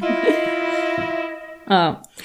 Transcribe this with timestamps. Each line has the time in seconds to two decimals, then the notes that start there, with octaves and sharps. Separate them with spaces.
0.03 E4 F4 D#5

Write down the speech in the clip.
ah,